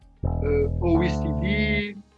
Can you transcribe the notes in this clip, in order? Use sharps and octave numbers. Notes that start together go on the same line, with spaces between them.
E1
D2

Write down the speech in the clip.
uh, OECD